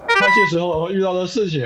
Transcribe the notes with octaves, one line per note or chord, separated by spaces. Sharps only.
A#4
G4
B4
B5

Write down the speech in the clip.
拍戏时候遇到的事情。